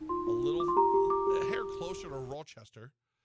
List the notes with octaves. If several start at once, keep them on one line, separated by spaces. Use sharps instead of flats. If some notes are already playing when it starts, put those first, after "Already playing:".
Already playing: D#4
F4 C6
F4
F4
F4 D6
C6
G4 A#5
G4
G4 D6
G4